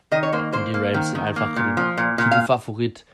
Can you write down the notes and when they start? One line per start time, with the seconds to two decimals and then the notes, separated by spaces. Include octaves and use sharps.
0.12 D#3 D#5
0.23 C#5
0.33 A#3 C5
0.52 A#3 C5
0.74 A#3
0.94 D#3
1.15 D#3
1.36 A#3
1.56 A#2
1.77 F3
1.97 A#2
2.18 A#2
2.31 F5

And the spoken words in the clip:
Und die Rams sind einfach ein Titelfavorit.